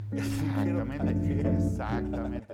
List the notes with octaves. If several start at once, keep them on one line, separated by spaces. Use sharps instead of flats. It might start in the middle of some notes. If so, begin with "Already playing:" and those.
Already playing: G#2
G#3 C#4
G#2
G#3 C#4
G#1
F#2 F3 A3 D4
G#1
F#2 F3 A3 D4
B1
B2 G#3 D4 F#4
B1